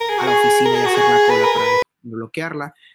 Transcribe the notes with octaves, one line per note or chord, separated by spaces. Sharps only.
A#4
G#4
F#4
G#4
A#4
G#4
F#4
G#4
B4
A#4
B4